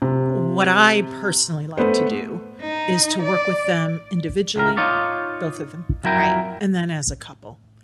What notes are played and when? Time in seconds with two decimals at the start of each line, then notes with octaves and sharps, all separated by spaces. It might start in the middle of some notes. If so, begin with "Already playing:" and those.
0.02 C3
1.77 A3 B3 B4 C5
2.61 D#4
3.22 D5
4.56 C#2 A2 A#4
4.77 D#4 F4 C#5 D5
6.04 F2 F#3 E4 A#4 G5